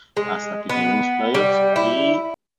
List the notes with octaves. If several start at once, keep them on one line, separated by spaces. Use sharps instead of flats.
G#3
B3
G3
E4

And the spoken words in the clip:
hasta que lleguen los playoffs y